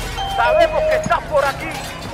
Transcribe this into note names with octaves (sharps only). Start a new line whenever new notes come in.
G5
D#5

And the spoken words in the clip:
sabemos que estás por aquí.